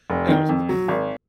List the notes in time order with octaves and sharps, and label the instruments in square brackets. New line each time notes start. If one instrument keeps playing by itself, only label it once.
[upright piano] F1
D#3
F2
F#3
G#1